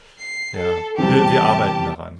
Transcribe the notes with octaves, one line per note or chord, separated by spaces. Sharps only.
C7
A4
E2 C3 G3 G4 A5